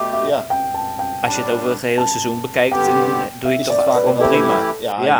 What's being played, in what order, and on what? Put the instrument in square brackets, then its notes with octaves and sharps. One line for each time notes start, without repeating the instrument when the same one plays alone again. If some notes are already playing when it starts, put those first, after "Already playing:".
Already playing: [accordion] B2 A3 G4 [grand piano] E5
[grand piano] E5
G5
A5
G5
[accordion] A2 G3 D4 [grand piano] A5
[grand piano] A5
[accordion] G2 D3 B3 G4 [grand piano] G5
[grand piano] E5
D5
B4
[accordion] E3 A3 E4 G4 [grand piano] A4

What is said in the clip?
ja, als je het over een geheel seizoen bekijkt, dan doe je het toch het gewoon dan prima. Ja, ja.